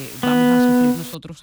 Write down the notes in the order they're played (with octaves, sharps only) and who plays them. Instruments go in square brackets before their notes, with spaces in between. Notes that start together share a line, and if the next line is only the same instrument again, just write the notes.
[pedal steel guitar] B3